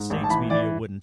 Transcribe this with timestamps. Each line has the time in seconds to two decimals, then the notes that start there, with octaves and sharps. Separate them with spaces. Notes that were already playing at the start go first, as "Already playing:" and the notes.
Already playing: G#2
0.10 A1
0.24 A5
0.30 E3 B5
0.50 E3 D5